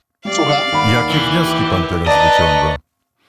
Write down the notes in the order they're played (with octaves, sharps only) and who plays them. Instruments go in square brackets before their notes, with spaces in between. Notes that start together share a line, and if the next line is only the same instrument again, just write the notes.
[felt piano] G3 [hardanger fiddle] D5 F5
[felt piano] D#2 F#5 B5
[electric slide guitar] E3
[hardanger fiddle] G4
[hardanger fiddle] B4 A#5 [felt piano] D5 [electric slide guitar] D#5 [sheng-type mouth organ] A5
[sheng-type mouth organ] A5 C#6